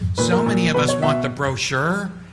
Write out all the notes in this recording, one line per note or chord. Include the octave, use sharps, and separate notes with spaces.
A#2 B4
A#4
A#2
B2 B4
C#5
B2 E5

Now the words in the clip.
So many of us want the brochure